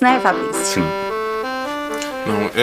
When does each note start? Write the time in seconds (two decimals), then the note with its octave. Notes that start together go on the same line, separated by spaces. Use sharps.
0.09 C3 E3 G3
0.31 C3 E3 A3
0.53 C3 E3 G3
0.76 G3
1.10 A3
1.44 C4
1.66 D4
1.90 A3 D4
2.12 C4
2.29 A3